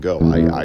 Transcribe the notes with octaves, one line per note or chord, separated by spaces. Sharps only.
E2
E2